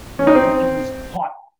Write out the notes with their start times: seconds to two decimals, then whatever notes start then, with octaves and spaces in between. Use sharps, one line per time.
0.19 C#4
0.27 D#4
0.35 C4